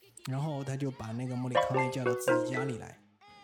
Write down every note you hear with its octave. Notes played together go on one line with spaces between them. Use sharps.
C5 D5 D#5 F5 B5 C#6
G4 C5 A5 C7
F#4 B4
D#4 F4 A#4 C5
A4 B6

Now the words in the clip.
然后他就把那个莫里康内叫到自己家里来，